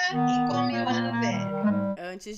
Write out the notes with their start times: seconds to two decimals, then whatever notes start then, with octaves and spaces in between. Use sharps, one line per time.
0.11 D#3 B3
0.30 D#3
0.50 A#2 B3
0.70 A#2 A#3
0.85 B3
0.89 A#2 A#3
1.09 A#2 A#3
1.29 D#3 G3
1.49 D#3
1.64 G#3
1.68 G#2 G3